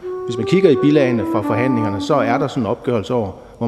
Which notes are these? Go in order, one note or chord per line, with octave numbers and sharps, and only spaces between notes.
F#4
G4
F#4
F4
E4
D4
C#4